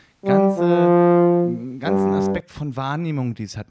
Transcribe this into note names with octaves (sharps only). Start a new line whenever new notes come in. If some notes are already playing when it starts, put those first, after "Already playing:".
G3
F3
G2